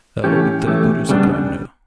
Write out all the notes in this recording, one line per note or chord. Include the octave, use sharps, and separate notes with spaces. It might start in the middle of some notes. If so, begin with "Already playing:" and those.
A2 E3 A3 C#4 G4
A2 E3 A3 C#4 G4
C#3 G3 B3 D4